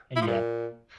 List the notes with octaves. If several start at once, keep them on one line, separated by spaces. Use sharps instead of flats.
E4
F3
A#2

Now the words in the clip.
Yeah.